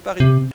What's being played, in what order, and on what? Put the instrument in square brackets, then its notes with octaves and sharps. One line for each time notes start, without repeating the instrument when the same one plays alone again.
[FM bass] C3